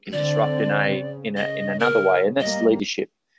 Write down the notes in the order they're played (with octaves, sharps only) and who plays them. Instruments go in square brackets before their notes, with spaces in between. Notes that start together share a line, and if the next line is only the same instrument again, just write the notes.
[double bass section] D3 C4 [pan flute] D5
[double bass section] C#3
[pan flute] D#5
A#4
[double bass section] G3 A#3 [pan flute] D#5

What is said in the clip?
can mm. disrupt in a in a in another way, and that's leadership.